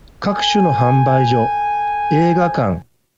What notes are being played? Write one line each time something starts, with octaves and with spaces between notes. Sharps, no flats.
A4 G5 G#5